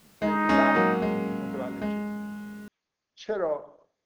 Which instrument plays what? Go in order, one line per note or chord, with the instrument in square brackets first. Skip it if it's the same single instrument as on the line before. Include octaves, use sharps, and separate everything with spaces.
[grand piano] G#3 [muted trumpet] D#4
[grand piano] G#3 C#4
F#3 A#3
G#3
G#3